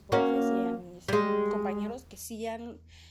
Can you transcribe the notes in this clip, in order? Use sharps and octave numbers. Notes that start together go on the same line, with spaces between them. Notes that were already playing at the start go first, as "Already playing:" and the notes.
A#3 C#4 F#4
G3 G#3